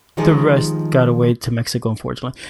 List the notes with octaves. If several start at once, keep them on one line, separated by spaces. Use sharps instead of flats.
D#3 F3 G#3 D#4 G4 G#4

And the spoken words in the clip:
the rest got away to Mexico, unfortunately.